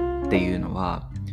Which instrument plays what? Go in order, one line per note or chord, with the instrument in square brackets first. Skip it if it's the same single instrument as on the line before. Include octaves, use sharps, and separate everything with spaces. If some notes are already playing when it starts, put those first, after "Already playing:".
Already playing: [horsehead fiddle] F4
[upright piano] C#4
D#4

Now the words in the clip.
っていうのは、